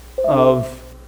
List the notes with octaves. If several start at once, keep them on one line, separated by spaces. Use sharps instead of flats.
C5
E5
D4
A4
E5